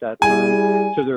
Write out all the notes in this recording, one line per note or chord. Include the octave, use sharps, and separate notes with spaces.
G3 E4 G#4 G#5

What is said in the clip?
that time. So there